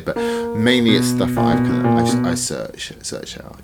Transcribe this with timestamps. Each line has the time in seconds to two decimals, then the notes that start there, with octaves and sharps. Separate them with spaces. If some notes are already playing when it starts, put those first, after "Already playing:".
0.16 A#3
0.88 B2
1.37 A#2
1.53 B2
1.69 B2
1.84 A#2
2.09 B2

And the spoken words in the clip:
But mainly it's stuff that I've kind of I, I search search out.